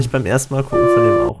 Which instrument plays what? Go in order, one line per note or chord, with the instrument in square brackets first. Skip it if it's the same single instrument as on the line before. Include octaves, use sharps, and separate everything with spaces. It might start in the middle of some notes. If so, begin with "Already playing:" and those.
[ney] F4 [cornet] D5